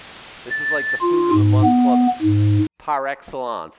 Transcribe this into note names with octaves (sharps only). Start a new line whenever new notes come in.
A6
F4
G#2
B3
G#2